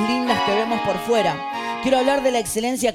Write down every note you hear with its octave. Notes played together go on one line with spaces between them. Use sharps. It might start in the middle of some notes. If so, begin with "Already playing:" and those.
Already playing: F4 G#4
A#3 C#4 F#4 B5
A#3 D#4 G#4
C#4 G#4
A#3 F4 G#4 A#5
C#4 G#4 A#5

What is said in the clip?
lindas que vemos por fuera. Quiero hablar de la excelencia